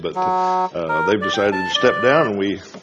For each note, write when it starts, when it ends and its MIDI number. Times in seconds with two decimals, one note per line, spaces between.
0.16 0.65 54
0.89 1.11 70
1.21 1.32 74
1.34 1.49 79
1.52 1.72 81
1.75 2.27 74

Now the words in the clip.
But uh, they've decided to step down, and we